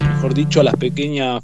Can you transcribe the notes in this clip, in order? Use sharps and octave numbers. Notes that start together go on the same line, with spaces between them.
D3 F3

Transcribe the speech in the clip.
mejor dicho, a las pequeñas